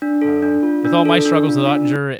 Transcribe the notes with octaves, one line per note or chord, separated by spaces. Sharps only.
D4
A4
D4
F4
D4
A4
D4
F4
D4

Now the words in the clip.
um, with all my struggles with Oettinger